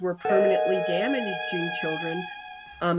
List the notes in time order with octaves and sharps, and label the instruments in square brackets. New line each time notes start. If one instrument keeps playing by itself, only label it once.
[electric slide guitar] A4 A#4 D#5 [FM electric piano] F#5 [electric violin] G#5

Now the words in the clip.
we're permanently damaging children um,